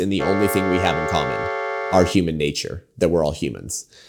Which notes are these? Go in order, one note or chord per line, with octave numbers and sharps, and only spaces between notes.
G4 A4 C#5 F5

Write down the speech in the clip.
in the only thing we have in common our human nature, that we're all humans.